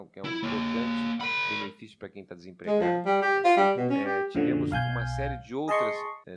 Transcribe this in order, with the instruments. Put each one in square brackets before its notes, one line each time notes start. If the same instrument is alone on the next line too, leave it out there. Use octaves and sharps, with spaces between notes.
[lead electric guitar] E4
A#3 C#5
A#4 B5
[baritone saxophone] G#3
F3
G3
G4
F4
G3
B2
C#4
G4
[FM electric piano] F#2 A#2 D3 F3 F#3
B1 F5 G#5 G6
G#4 D#5 A5 C6 C#6